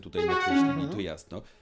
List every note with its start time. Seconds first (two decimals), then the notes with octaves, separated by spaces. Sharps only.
0.17 G#4
0.28 F#4
0.39 F#5
0.50 C#4